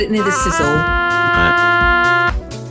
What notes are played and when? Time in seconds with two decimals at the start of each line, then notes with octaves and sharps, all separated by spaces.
0.18 C4
0.26 D4
0.36 C4
0.52 E4
0.63 F4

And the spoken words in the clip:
it near the sizzle. Right.